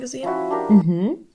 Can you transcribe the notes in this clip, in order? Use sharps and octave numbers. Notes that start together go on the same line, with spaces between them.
F3 C#4 E4 F#4
D4 G4 A#4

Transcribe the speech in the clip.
gesehen. Mhm.